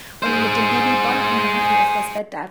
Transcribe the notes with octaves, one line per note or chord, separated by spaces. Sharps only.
G#4 C5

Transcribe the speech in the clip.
und mit dem Baby bonden. Dafür ist das Bett da.